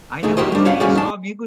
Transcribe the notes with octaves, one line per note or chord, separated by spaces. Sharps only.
A3 D#4 G#4
F#4 G4 A#4 C5 D#5
G3 D4
C#4 C#5 F5 F#5
G3 C#4 F#4 G#4 D5
D#4 A5